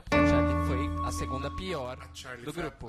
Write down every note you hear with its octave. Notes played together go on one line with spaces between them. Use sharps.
E2 D4 C#6